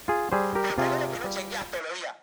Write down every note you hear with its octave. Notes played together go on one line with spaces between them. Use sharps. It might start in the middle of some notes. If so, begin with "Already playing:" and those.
F4 G#4
G3 G#4 C5
G4 A#4
C3 F4 G#4
G3